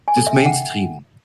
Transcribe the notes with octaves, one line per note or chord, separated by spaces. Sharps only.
G#5
A4
E5
G5
F#5